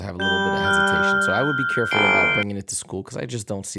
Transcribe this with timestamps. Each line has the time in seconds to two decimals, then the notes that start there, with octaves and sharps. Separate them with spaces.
0.20 G3 G6 G7
0.65 F6 F#6
1.91 G1 C7 D7 G7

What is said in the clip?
I have a little bit of hesitation. So I would be careful about bringing it to school because I just don't see